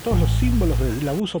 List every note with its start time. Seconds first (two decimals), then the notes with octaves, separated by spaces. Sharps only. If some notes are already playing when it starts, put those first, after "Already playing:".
0.11 A1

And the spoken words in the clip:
todos los símbolos del abuso